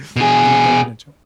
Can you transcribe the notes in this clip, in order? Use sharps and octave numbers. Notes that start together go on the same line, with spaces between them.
B2 G#4